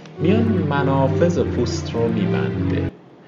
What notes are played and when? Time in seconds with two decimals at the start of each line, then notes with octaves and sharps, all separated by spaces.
0.14 G2 E3 F#4
0.72 G2 D#3 F#4
1.02 G4
1.31 F2 D3 F3
1.60 E4
1.89 A2 F3 D#4
2.18 G4
2.48 F#2 C#3 E3